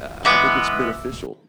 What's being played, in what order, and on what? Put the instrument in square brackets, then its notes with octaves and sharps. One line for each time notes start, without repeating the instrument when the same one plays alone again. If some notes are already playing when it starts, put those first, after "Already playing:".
[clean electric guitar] E3 G#3 B3 [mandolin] E5 D6